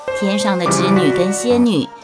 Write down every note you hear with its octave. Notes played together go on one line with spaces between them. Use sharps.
C5
C#3 E3 F3 G3 B4 D6
F#4 D5 B6
F#2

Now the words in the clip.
天上的织女跟仙女。